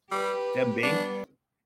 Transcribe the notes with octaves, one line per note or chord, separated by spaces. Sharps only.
G3 G4 B4
G3 B3 D4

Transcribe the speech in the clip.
também.